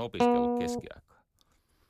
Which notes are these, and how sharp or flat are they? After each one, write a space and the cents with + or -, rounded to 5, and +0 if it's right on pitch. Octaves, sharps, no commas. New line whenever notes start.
B3 -40